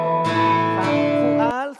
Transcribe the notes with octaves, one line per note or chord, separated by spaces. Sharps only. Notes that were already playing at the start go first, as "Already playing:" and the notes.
Already playing: E3 B3 F#4 A4
A2 E3 B3 F#4 A4
D3 A3 D4